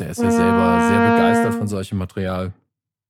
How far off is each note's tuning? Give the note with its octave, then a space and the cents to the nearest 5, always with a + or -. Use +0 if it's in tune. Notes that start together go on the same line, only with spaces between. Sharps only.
A#3 -5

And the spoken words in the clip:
Der ist ja selber sehr begeistert von solchem Material.